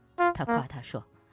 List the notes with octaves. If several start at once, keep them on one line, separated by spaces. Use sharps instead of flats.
F4
A#3